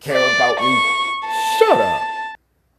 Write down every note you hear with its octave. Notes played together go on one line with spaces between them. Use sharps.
D5
C#6
A5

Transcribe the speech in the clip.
care about me. Shut up.